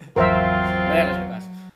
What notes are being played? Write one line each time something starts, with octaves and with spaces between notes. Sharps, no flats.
G#1 E2 F#3 C4 F4 A#4 C5 E5